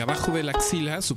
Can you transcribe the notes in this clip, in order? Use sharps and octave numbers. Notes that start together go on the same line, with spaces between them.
F#4
F#4
G#4